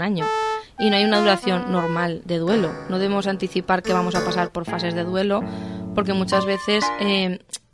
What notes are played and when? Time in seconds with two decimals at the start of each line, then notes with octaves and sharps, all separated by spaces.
0.20 A4
0.78 G5
1.14 F4
1.43 B3
1.76 B4
2.48 C#2 B2 D#3
3.85 A3 D6 D#6
4.15 D2 F4 B4 C#5 F5 D#6
4.67 A2 G#4 A#4
5.41 F#2 A2
6.32 D5 C6
6.82 D4 F4 A#4 G#5 C6 B6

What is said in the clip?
año. Y no hay una duración normal de duelo. No debemos anticipar que vamos a pasar por fases de duelo, porque muchas veces eh,